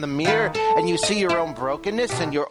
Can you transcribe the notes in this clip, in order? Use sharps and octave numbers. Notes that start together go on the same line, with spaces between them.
D#3 F4 B4
A4
D#5
E4
D2 B2 G4